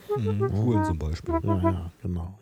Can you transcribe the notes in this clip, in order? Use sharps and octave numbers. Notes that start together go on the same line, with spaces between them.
G#4
A4
G4
D#4
F4
E4
E4
E4